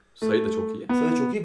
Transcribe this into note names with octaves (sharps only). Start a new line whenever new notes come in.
A3
B3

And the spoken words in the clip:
Sayı da çok iyi. Sayı çok iyi.